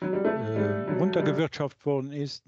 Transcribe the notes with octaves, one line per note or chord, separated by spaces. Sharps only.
F#3
G3
A3
G3
F#3
G3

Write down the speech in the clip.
äh, äh, runtergewirtschaftet worden ist.